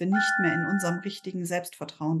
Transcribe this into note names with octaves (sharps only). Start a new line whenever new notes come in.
G5 F6 F#6 A6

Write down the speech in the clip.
wir nicht mehr in unserem richtigen Selbstvertrauen